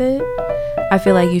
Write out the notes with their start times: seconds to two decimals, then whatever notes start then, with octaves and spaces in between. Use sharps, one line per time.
0.20 B4
0.38 E5
0.49 D5
0.78 E5
1.06 B4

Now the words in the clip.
it. I feel like you